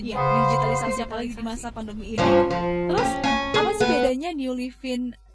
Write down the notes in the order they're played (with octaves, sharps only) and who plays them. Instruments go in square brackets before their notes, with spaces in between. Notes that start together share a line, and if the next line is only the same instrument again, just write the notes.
[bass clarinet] C#3 [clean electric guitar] B3 [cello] C5 [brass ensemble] F5
[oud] G2 F3 C#4
F3
C#4 G4
C#4
G#4
B3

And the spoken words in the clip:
di- Iya. digitalisasi, apalagi di Digitalisasi. masa pandemi ini. Terus apa sih bedanya New Livin